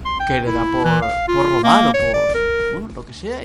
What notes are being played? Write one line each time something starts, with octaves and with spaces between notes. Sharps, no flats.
C6
G5
E4
E3
F5
F4
A#3
C#5
D5
A#4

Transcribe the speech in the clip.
que le da por, por robar o por. Bueno, lo que sea.